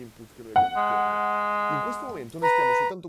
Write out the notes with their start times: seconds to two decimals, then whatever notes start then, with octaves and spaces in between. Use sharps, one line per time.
0.56 F#5
0.76 G#3
2.41 B4 A#5